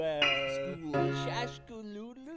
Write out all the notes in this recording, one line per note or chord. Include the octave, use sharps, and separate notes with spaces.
E6 B6 C7 D7 D#7 F7
C#3 F4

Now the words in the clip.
Uh, School. Shashkululu?